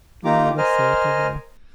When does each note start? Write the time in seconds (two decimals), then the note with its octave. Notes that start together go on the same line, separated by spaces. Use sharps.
0.25 A#3 D#4 F4 G4 A#5 D6
0.58 A#4 C5 D#5 G#5 F6